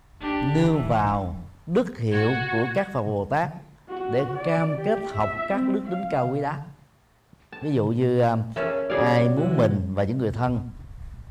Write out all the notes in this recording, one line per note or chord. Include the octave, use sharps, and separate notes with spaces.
D4 G4
E3
F#4 G#6
F#4
D5
G4
E5
C4
F5
A5
A#3 C#4 G#4 E5 A5
C#3 G3 F#4 G#4 D5 F5
E3 G#3 F#4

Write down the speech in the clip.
nêu vào đức hiệu của các Phật Bồ Tát để cam kết học các đức tính cao quý đó ví dụ như à, ai muốn mình và những người thân